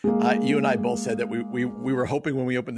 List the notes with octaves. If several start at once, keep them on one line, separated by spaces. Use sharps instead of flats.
G#3 A#3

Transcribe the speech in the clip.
Uh, you and I both said that we, we we were hoping when we opened